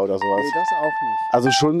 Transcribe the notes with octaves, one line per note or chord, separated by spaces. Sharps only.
A#5
A#5
A5
A5
A5
G5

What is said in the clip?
oder sowas. Nee, das auch nicht. Also schon